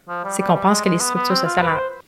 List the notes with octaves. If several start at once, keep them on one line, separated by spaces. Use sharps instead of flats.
F3
G3
G3
G3
G#3
G#3
B3
B3
C4
F4
B4
C5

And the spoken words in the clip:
c'est qu'on pense que les structures sociales